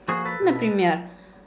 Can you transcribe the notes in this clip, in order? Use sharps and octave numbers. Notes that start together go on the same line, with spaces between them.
F3 A#3 F#4 G#4
A4 B4
B2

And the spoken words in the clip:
например,